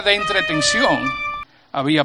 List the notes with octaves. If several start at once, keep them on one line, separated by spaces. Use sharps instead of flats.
D#5
D5
D6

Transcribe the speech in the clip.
de entretención, había